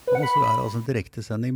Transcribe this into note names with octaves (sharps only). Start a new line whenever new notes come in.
B4
F#5
B5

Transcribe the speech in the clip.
Og så er det altså en direktesending.